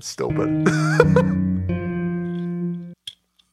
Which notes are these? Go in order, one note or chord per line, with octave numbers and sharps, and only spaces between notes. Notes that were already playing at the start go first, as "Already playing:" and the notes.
D#3
F#2
F3